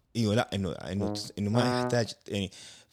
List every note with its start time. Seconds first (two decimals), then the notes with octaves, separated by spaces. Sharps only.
0.99 G#2
1.54 B2